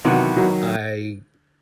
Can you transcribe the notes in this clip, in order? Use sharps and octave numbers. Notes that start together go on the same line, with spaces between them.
C3 D#3 E3 F#3 B3 F#4
D#3 F#3